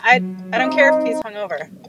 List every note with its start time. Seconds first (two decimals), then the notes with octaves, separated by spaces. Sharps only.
0.11 F#3
0.57 C4 D#4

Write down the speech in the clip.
I I don't care if he's hungover,